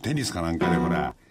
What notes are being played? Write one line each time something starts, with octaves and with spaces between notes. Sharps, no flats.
F3 B3 F#4 B4